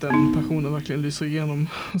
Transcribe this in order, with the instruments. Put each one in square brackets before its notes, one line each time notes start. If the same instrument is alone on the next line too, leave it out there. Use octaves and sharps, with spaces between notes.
[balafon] B3 D#4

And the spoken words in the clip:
den personen verkligen lyser igenom. Och